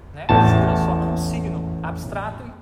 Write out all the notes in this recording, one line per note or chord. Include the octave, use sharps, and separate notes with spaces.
A1 E2 A5